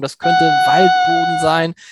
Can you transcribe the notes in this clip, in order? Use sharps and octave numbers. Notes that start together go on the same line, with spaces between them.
F#5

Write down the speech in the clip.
Das könnte Waldboden sein.